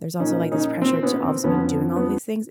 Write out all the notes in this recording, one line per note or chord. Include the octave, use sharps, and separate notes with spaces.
A#2 F3 C#4 D#4
C#4 D#4
C4
B3 C#4
C4
F2 D3 F3 B3 C#4
B3